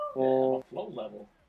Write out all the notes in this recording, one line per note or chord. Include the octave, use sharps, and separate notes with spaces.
C3